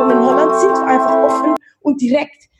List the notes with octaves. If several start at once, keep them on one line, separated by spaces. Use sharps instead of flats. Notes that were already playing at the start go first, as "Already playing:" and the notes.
Already playing: A3 C4 A5
F#3 G5
A3 C4
A3
C4 E4
A3 E5
C4 E4 E5
A3 C5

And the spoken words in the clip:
Und in Holland sind wir einfach offen und direkt.